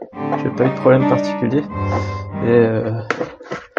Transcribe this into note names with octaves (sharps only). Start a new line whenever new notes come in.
A2 D3 C4 G4
C#3 G3 D#4
G3 D4 D#4
G#3
E2 G2 B2 C5
D#3 G3 C4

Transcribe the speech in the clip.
j'ai pas eu de problème particulier. Et, euh,